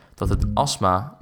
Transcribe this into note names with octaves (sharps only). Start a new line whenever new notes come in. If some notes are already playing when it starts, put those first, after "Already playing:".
F2
C3
G#2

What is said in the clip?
dat het astma